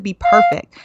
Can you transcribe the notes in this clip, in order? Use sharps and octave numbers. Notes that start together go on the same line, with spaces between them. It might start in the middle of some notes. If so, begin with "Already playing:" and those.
F5